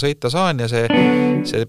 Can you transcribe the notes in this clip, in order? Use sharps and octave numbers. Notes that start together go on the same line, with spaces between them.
D3 F#3 B3 D4